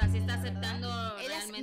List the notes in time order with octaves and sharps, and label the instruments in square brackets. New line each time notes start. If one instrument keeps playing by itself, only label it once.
[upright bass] F#2